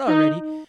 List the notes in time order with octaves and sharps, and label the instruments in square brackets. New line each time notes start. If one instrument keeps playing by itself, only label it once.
[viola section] D#4